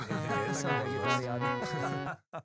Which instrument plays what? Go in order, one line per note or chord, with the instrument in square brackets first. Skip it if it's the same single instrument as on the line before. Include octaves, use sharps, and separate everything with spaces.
[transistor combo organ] D#3
[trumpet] C#4 [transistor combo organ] G#4
[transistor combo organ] C#3
[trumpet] B3 [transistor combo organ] G#4
[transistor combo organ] G#4
[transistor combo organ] B2 [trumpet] C#4
[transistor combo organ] B2
[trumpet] C#4 [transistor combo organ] B4
[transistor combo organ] F#4
C#3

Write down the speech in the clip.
nie, nie, Som vegetarián.